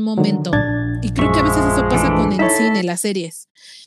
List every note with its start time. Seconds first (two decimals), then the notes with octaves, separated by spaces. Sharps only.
0.18 D3 D#3 F#3
0.53 A#1 D4 G#6 A6
1.19 F#2 F3 G#3 E5 C#6
1.94 E3 A3 D4
2.39 D#4 E4 A4 C#5 E5